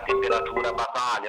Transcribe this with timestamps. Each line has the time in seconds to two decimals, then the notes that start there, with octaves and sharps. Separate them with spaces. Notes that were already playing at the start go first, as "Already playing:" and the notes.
0.09 G4
0.30 A#4
0.57 F#4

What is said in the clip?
temperatura basale